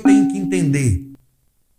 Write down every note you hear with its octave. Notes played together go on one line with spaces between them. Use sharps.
C#4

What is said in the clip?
tenho que entender?